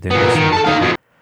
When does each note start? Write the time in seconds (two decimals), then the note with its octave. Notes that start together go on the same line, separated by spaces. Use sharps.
0.10 A#2 B3
0.35 D#3
0.52 A4 A5
0.64 D#4 F5
0.81 F2 B2